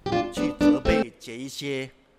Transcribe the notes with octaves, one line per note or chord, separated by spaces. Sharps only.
G4
D4 F4
B3 D4
B3 D4
A3 C4